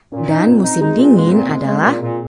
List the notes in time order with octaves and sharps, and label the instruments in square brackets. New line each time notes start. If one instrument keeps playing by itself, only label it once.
[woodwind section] A#2 [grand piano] C#4
[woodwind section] D#4
[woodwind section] A#2 [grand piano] C4
[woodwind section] D#4
[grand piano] G#3 [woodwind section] D#4
[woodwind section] A#2
[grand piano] C4
[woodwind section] G#3 [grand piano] A#3
[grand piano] C4
[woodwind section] A#2
G#3
G#3
A#2
A#2